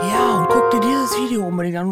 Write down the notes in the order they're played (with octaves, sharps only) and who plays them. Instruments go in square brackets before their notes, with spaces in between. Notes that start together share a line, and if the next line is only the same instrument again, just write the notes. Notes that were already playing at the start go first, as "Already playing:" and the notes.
Already playing: [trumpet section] F4 C5 F5 [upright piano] G#4
[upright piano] F#4
G#4
A#4
G#4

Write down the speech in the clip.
Ja, und guck dir dieses Video unbedingt an.